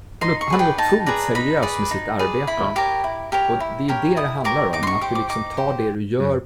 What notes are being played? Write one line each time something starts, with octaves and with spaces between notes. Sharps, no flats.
D#4 C6
C#6
G#4 B4 D5
G5
D#4 A5
G#4 B4 D5 A#5
D#4 B5
G#4 B4 D5
D#4
G#4 B4 D5
E4 B5
G4 A#4 C#5 D6
E4
G4 A#4 C#5
E4
G4 A#4 C#5
E4 D#6
G4 A#4 C#5 D6
D#4 D6
C6
C#6
G4 C5 D6
D6
D#4 D6
G4 C5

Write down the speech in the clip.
han är otroligt seriös med sitt arbete. Ja. Och det är ju det det handlar om. Mm. Att du liksom tar det du gör mm.